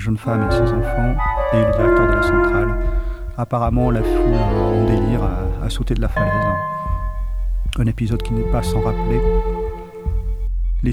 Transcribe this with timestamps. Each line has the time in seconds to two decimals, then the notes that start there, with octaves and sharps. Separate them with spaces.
0.24 F2 C4 C#4
0.47 A#2 D5
0.84 F#5
1.17 G#5 A5 B5 D#6
1.36 C#5 D5
1.76 G#3 E4 F4
3.78 F4 A4
3.97 D#4 F4 F#4 G#4
4.31 C#5 D#5 F5 A5
4.48 C4 C#4 E4 F4 A4 B4
5.01 D#3 C#4
6.16 D#3 F#3 G3 D#5 C6
8.08 F3 A4